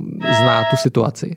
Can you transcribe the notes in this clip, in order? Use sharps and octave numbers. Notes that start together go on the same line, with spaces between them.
E5 A#5 G#6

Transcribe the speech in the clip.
zná tu situaci.